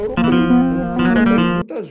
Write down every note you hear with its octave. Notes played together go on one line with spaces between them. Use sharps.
F3 A#3
E3
F3 B3
B3
C4
A#3
F3 B3
F#3
A#3
G#3
G3
F3